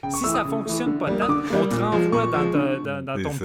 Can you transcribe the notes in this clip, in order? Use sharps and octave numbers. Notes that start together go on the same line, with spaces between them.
C#3 G5
C#6
E3 A3 E6
D#6
C#3
E3 A3
D3
G3 A#3
D#6
D3 D6
G3 A#3
A#2
F3 G#3
A#2 C#6
F3 G#3
D3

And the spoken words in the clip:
Si ça fonctionne pas tant, on te renvoie dans, ta- dans, ton ça.